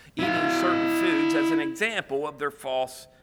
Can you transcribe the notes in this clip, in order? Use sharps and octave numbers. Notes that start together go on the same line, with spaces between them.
E4 F5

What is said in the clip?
eating certain foods as an example of their false